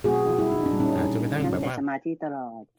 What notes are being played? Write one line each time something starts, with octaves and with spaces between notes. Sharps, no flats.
B2 F#3 A3 C4 F#4 G#4
E4
D#4
D4
A#2 G3 A#3
C#4 D#4
C#3 F#3 A3 C4 C#4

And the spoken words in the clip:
อ๋อจนกระทั่งแบบว่าสมาธิตลอด